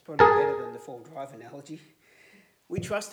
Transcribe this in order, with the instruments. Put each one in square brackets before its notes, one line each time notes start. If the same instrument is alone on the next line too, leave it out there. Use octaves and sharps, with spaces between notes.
[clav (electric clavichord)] G#4 A#4 A5